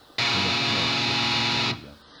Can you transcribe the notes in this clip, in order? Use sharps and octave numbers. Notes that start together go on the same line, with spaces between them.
A#2 C#3